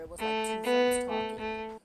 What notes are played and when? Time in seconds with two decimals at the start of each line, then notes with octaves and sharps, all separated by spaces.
0.18 A3
0.64 B3
1.09 A3
1.39 A3